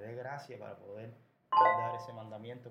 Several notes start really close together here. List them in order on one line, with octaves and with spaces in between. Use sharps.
C6 A5 C5 F5